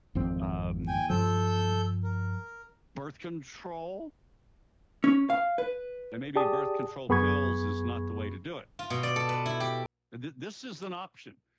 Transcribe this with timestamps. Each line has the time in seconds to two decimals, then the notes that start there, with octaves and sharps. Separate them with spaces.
0.15 G#1 F2 C4
0.88 G5 G#5
1.10 G2 F3 A4 E6 G6
2.04 A#4
5.04 C#4
5.30 F5
5.58 B4
6.36 G4 G#4 D5 A5 D#6
7.09 F#2 B3 G#4 B5 C#6 G#6
8.79 F4
8.90 B2
9.03 D5
9.16 A4
9.29 B4
9.46 E4
9.60 G4